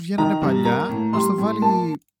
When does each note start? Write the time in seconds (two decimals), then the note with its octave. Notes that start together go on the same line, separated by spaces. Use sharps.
0.18 D#3 A#5
0.42 G2
0.65 A#3 A#5
0.89 A2
1.13 G3 C6
1.38 A2
1.62 A#3 A5